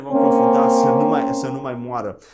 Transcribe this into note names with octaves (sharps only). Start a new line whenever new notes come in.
A#3 C4 C#4